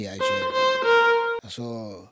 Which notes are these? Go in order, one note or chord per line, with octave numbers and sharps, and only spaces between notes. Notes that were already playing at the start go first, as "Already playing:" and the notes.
C5
C5
A#4